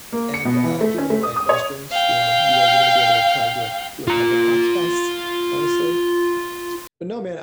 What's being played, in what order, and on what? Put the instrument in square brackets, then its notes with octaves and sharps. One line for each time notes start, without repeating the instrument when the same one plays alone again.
[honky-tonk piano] A#3
C#7
B2
E3
A3
C#4
A3
D#6
D#6
C#5
[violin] F5 G5
[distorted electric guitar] F4 A#5